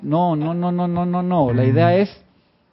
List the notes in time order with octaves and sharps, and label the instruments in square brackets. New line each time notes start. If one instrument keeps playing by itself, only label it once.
[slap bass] A#2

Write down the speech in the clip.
No, no, no, no, no, no, no. La idea es,